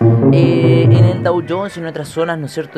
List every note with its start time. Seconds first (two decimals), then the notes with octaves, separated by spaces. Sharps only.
0.01 A#2
0.22 C#3
0.43 C3
0.64 C3
0.84 A#2
0.95 A#2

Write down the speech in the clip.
Eh, en el Dow Jones y en otras zonas, ¿no es cierto?